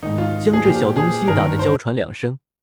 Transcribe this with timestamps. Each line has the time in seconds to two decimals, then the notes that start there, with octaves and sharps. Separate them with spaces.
0.03 G#2 D#3 D#4
0.18 F4
0.53 G#4
0.65 A#2 F3 G4
0.96 G#4
1.27 G2 D#3 A#4
1.59 C5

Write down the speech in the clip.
将这小东西打得娇喘两声，